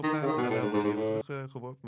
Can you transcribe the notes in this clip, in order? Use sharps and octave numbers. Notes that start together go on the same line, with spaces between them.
D#3
C#3
D#3
B2
A2
G#2
G#2
G#2
A2